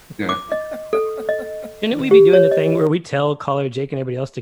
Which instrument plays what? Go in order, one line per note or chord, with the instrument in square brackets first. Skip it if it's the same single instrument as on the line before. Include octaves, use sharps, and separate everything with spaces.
[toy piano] D6
D#5
A4
D#5
G4
C#5
D#5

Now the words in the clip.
Yeah. Shouldn't we be doing the thing where we tell Caller Jake and everybody else to